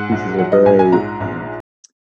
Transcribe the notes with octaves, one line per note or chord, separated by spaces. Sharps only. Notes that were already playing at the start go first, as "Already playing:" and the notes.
Already playing: G#2 F#5
A#1
F#3 F#5
D#5
A#1 G#5
G#5
G#2 A#5
A#1